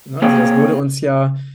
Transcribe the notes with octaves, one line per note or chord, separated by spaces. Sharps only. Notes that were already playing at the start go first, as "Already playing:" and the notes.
A#3 C4 G#4 C#5 G5